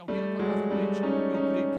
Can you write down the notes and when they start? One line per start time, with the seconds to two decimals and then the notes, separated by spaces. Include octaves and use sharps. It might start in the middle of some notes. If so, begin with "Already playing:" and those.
0.08 G3 A3
0.39 F#3 G#3
0.71 G3 A3
1.03 C#4 D#4
1.34 C#4 D#4